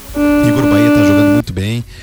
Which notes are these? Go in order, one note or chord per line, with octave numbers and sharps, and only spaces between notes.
D4
D4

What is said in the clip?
Igor Bahia tá jogando muito bem,